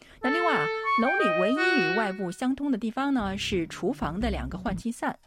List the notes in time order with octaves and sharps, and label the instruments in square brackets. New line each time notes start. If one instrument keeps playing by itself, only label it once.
[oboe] A4
C#6
G5
D#5
F#4
[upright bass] C2 G2
D3
F3 G#3
C2
F#3
D1 E3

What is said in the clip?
那另外啊，楼里唯一与外部相通的地方呢，是厨房的两个换气扇。